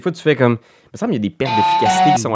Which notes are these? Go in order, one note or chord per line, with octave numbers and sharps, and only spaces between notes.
F5 A5
F#3 F#5 A#5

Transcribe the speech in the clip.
fois, tu fais comme. Il me semble qu'il y a des pertes d'efficacité qui sont Mhm.